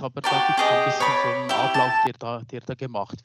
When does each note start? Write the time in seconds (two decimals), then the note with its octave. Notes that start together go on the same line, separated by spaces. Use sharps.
0.24 F#4 G4 A#4 D5
0.57 G4 G#4 D#5
1.00 C#5 D5 B5 D6
1.49 E4 G4
1.74 A5